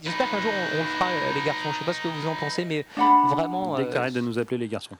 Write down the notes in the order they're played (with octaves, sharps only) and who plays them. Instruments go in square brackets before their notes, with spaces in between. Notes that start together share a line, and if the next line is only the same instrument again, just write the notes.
[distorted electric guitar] D#4 B4
[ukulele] D4 F#5 B5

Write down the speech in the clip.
J'espère qu'un jour on, on le fera, les garçons. Je sais pas ce que vous en pensez, mais vraiment. Dès que euh, de nous appeler les garçons.